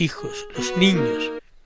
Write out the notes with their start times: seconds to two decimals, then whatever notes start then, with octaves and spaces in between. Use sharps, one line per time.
0.16 G#4
0.55 B3 F#4 B4
0.93 A#3 D#4 A#4